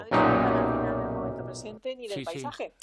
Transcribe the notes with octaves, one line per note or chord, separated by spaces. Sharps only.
B1 F#2 A#2 D#4 G4